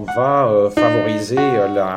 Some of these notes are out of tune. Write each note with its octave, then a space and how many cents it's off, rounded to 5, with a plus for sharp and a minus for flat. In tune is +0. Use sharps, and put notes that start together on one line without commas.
F#5 -10
D#4 -40
F#4 +0